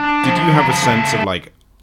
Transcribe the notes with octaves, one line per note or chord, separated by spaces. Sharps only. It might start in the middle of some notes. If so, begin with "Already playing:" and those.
Already playing: D4
F3 A5
A5
C#3 A#5
A5
A3 A5